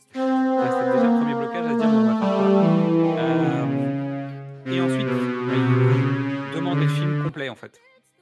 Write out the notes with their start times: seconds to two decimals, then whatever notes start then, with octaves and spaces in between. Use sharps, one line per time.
0.14 C4
0.57 B3
0.96 A#3
1.79 A3
2.20 G3
2.60 E3
3.01 D#3
3.42 C#3
4.65 C3
5.06 B2
5.47 C3
5.88 C#3
6.29 C#3
6.70 D3